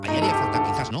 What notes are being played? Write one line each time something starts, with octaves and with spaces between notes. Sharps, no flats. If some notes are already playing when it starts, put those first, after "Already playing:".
Already playing: G2
A3 D#4
A4
D2 G4
D3 A4